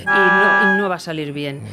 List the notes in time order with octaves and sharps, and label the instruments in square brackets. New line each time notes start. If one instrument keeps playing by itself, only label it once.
[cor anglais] G3 [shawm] G#5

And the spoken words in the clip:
y, no, y no va a salir bien.